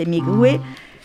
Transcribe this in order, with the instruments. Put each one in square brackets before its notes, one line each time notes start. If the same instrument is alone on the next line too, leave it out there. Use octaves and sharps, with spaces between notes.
[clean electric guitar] C3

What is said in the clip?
Hemingway,